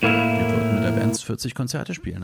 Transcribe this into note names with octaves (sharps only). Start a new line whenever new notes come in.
A2 A#3 E4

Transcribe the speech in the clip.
wir wollten mit der Band 40 Konzerte spielen.